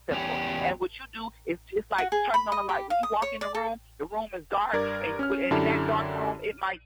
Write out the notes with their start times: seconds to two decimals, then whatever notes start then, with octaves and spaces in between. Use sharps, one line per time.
0.11 E2 C#4 G4
1.98 F#4
2.12 G#4
2.34 B5
2.52 D#5
2.69 G4
2.90 F5
3.03 D#6
3.22 C#5
3.41 D5
3.55 A4
4.73 G2 A#4 D5 G#6
5.19 C#4 F6
5.51 F#2 D3 E4 G4 A5 B5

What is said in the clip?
simple. And what you do is just like turning on the light. When you walk in the room, the room is dark, and in that dark room, it might